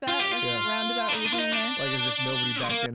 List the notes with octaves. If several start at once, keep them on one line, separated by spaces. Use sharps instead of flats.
F4
G4
F4
D4
D#4
D4
F4
D#4
D4
G#3
A#3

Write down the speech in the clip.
that? Like Yeah. that roundabout reasoning there? Like as if nobody back then